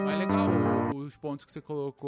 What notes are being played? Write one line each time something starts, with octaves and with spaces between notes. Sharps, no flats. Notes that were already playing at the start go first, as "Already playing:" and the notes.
Already playing: G3 D#5
G3
G2
A#2
A#2